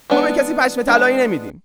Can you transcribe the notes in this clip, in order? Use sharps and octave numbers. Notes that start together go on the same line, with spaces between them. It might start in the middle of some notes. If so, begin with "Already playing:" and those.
E3 G#3 B3 D4
E3 G#3 B3 D4